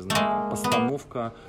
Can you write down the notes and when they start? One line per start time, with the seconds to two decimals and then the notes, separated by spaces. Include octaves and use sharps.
0.10 A3
0.15 G#3 A#3
0.64 B3
0.72 A#3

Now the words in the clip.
знаю, там, постановка